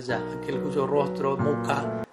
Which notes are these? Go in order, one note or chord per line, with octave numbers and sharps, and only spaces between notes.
B1 A#4
F#3 B4
F#3 B4
A#2
A3